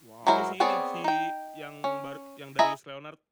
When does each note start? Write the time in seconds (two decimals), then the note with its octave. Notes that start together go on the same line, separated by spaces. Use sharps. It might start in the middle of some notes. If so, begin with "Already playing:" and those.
0.27 F#3 G#3 E4 A#4 C5
0.60 B3 C4 G#4 C#5 D5
1.04 D#4 G5
1.84 C#4
2.59 E4 G#4 D#5 E5 A#5